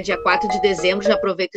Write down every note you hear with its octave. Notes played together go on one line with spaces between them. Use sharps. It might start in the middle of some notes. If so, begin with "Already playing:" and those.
A#4
G#5
F#5
A#4
D5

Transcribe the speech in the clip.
Dia 4 de dezembro, já aproveita